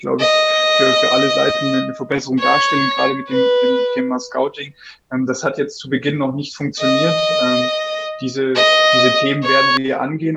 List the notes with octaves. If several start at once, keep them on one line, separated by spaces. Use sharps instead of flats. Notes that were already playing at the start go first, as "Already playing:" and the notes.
D#5
C#5
B4
D#5
D#5
C#5